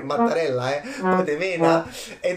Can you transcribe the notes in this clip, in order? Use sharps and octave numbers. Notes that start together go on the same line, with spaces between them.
A#3
F#3
E3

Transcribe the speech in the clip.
è Mattarella eh, poi Temena ed